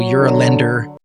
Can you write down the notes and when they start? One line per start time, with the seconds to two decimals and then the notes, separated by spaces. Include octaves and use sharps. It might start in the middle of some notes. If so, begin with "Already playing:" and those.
Already playing: F#3
0.19 D3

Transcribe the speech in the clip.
You're a lender.